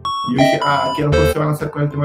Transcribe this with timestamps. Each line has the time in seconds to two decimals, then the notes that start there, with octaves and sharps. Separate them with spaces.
0.05 C#6
0.39 D#5 E5 G5
0.62 B5
1.12 D#2 A4 C5